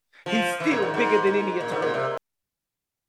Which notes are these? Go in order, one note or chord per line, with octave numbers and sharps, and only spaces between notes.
F3
E3
A#2
G#2
G#2
G#2
A#2
G#2
A#2
C3